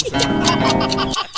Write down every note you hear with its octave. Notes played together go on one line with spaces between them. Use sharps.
A#1 C#3
G#2 G3 A#3 D#4
A#1 C#3
G#2 C3 G3 A#3 D#4
G#1
G3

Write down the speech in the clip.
Z.